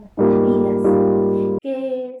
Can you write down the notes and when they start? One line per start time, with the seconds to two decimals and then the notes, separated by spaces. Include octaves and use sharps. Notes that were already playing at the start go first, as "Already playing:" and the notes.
0.17 G#2 G3 A#3 F4
0.84 G#2 G3 A#3 F4